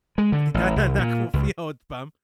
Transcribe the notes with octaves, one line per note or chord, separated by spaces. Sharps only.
G#3
D3
A1
C2
A#2
C#2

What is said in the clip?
הטיטן הענק מופיע עוד פעם.